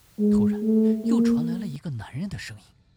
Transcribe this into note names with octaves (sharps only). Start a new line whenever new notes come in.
G#3
A3
A#3